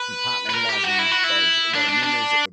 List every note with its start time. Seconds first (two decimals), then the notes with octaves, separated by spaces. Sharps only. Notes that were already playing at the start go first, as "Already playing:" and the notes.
Already playing: B4
0.49 B4
0.54 A#4
0.69 G4
0.84 F#4
0.99 E4
1.11 F#4
1.24 E4
1.74 D4
1.89 D4
2.03 D4